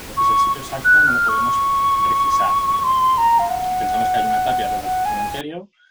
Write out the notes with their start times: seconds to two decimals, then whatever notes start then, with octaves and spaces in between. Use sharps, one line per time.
0.17 C#6
0.85 F#6
1.07 F6
1.29 C#6
2.84 C6
3.18 A#5
3.39 F5
3.50 F#5
4.84 F#5
5.05 G#5